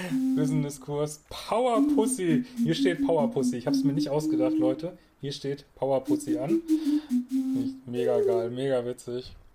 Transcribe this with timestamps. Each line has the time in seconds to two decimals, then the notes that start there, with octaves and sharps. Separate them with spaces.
0.10 C4
1.75 C#4
1.84 D4
1.93 C#4
2.02 C4
2.29 B3
2.57 A#3
2.77 C#4
2.98 C#4
3.19 A#3
3.39 B3
3.67 C#4
3.75 C4
3.83 C#4
3.95 D4
4.22 D#4
6.07 D4
6.28 D#4
6.49 E4
6.69 D#4
6.85 C#4
6.89 D4
7.10 B3
7.31 C4
7.96 A#4
8.05 A4
8.15 G#4
8.23 G4
8.33 F#4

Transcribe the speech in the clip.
Businesskurs. Power Pussy. Hier steht Power Pussy. Ich habe es mir nicht ausgedacht, Leute. Hier steht Power Pussy an. Finde ich mega geil, mega witzig.